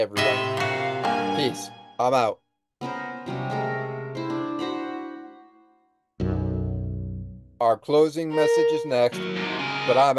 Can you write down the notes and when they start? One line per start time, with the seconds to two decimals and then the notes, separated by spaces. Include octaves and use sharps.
0.17 A2 C3 D#5 E5
0.57 A#2 F#4 F5
1.04 G2 A#3 G4 G#5
2.81 B3 C#4 A#4 C5
3.26 C3 F#3 G3 C#4
3.50 G#3 A3 A#4
4.15 E4 C5
4.30 D4
4.59 F#4 C5 F#5 B5
6.20 B1 F#2
8.32 A#4
9.12 D#2 A2 F#3 A#4 C#5
9.36 G#2 C3
9.59 C#3 G#3 A#4 G#5